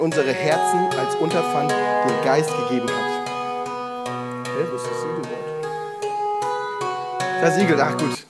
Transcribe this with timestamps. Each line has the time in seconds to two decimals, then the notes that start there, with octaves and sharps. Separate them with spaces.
0.12 F#3
0.52 G#4
0.91 G#4
1.31 B3
1.69 G#3
2.08 D#3
2.48 B3
2.88 G#4
3.26 B3
3.66 B3
4.06 B2
4.45 B2
4.84 D#3
5.23 D#3
5.63 G#4
6.02 G#4
6.42 B4
6.81 F#4
7.20 F#3
7.60 B2
7.99 D#4